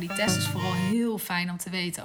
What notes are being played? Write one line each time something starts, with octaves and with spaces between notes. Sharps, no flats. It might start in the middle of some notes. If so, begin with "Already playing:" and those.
G3 D5 F6
G#2 C3 D#3 F#3
D4
F4 A#4